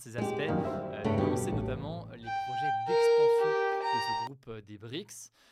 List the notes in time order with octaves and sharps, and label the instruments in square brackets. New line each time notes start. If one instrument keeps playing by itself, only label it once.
[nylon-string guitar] G#3 G4
[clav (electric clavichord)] F#2 D#3 A#3 [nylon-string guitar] G3
[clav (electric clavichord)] C5 E5
[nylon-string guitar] G2 C#3 A3
[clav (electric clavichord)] G2 B2 [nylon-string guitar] G4
[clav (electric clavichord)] A1
[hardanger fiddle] G5
A#4
G4
A#5